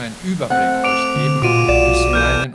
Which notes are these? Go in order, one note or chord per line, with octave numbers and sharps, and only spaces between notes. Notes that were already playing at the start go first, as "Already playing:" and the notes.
A3 C4 F#5
D6 D7 F7
D3
A#2 G#3 F4 F#4 D6 D7 D#7
B1 D5 E7
E3 A4 F6 G6 D#7